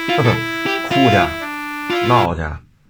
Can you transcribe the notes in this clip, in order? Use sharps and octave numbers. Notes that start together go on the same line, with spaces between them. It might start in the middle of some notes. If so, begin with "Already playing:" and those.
Already playing: E4
F4
A4
G4
E4 F4
D4
E4 F4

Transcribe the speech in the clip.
哭去，闹去，